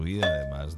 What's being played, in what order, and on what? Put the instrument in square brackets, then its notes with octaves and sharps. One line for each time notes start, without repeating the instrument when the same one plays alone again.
[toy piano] D#5